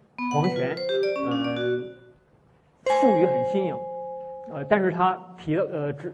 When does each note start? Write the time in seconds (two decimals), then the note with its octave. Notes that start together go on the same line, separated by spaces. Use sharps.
0.18 B3
0.31 F#5
0.44 B4
0.56 F4
0.77 C5
0.89 G4
1.03 D5
1.16 C#4
1.31 D4
1.44 D5
1.57 F#4
2.86 C5 G#5